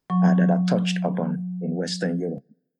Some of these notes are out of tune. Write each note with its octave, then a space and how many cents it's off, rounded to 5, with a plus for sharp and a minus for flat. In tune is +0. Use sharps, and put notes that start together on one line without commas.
F#3 -40 C#6 +0